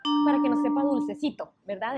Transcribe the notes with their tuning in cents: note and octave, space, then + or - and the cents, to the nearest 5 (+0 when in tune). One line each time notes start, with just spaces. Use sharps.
D4 +0 A#5 +0